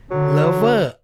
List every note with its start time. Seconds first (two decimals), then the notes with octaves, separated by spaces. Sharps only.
0.11 D3 F#3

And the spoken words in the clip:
lover